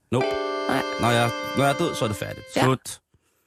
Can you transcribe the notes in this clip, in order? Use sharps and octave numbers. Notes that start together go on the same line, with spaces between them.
D4 G4 G#4 C5 E5